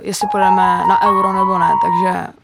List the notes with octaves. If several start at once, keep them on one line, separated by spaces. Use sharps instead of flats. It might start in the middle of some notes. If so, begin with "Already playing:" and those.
G#5
A#5
B5
A#5
C#6
B5
A#5